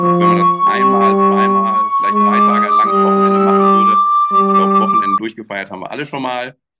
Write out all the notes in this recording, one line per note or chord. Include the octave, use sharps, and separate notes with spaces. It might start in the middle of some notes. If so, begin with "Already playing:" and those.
Already playing: F3 C#6
G3
G#3 C#6
D6
D#6
D6
G3 D#6
E6
D#6
D6
G3